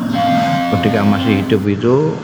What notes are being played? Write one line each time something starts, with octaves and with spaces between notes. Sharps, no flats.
C4 F5